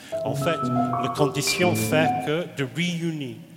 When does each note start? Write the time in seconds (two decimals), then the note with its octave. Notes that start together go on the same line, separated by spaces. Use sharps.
0.12 E5
0.26 C#3
0.42 E6
0.62 B2
0.76 F5
0.93 C#6
1.17 G4
1.47 D7
1.62 A2
1.91 C4
2.04 F#5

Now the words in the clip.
En fait, la condition fait que de réunir